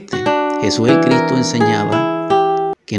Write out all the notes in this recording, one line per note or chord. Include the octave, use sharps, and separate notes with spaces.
F#4
D4
E3
A#4
G#4
E4
G4